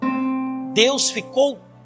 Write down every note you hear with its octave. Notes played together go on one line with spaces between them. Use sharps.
C4